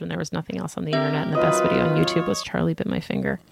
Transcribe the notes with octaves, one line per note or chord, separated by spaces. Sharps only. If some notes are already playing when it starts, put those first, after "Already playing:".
C4 G4 A#4 E5
D#3 F#3 F4 B4 D#5
C#5